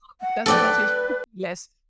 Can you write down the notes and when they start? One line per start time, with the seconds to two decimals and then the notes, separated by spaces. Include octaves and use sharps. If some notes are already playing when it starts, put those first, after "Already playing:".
0.21 F#5
0.46 A4 B4 D5 G5